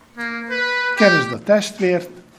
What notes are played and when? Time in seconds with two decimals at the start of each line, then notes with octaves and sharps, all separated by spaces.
0.17 A#3
0.49 B4
0.98 G4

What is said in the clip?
Keresd a testvért,